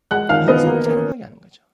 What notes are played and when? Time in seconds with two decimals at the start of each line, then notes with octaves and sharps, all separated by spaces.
0.11 G#3 F#5 F#6
0.29 D#3 F5 F6
0.48 B3 D#5 D#6
0.66 A#3
0.85 A#3